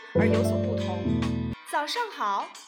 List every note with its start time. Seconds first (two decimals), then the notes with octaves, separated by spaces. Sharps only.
0.15 G2 F3 A3 B4
0.30 D5
0.45 E5
0.54 D5
0.63 C5
0.72 D5
1.03 E2 B2 A3